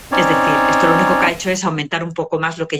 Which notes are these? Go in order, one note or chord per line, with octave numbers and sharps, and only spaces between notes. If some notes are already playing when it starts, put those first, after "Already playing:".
C4 C#4 D#4 C#5 D5